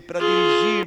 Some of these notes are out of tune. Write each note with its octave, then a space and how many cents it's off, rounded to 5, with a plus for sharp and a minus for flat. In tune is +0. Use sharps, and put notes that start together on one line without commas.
F4 +0 G#4 +20